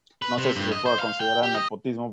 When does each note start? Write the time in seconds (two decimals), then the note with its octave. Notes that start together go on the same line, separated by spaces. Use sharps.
0.22 B4
0.38 C3
0.56 G2
0.72 D#5
0.86 C5
0.99 F5
1.20 G5
1.43 G4
1.55 D#5